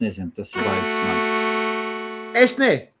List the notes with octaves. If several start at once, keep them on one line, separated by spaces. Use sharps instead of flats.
A3 F#4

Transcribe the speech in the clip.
nezinu, tas ir baigi smagi. Es nē,